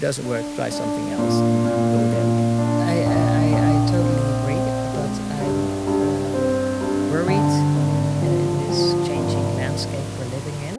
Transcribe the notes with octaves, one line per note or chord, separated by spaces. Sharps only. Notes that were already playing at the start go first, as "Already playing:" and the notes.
D4
D4
A#2
A#2
A#2
D4
A#1
A#1
C4
C4
G#3
G2
G2
C4
G2
D3
G#1
F3
F3
G#1